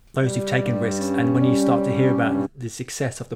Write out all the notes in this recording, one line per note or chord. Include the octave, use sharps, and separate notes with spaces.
G3
G2
C#4
G3
C#4
G2